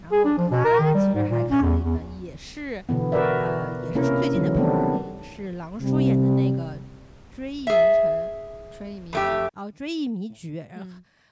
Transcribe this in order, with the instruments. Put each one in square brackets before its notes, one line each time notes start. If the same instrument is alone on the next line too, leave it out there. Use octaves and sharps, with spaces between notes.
[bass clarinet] G#4
D4
F3
B2
A#4
D#3
G3
G#2
A#2
C#4
E2
E2
[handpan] B2 D3 E3 B3
F#4 A#4 B4 D5 E5
C3 A#3 C#4 E4 A#4
D3 E3 F#3
D#3 G3 A3 B3 C4 D4
[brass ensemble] C3 G3
[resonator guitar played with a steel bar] G#4 E5
F2 A3 G4